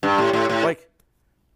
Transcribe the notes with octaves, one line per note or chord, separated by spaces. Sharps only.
G2
A2
A2
A2